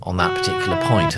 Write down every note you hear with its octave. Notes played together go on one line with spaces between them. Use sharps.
F#4
E4